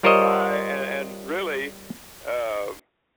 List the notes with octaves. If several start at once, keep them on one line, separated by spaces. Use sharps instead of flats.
G3 F4 A#4 C5 C#5 D#5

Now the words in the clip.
by, and, and really, uh,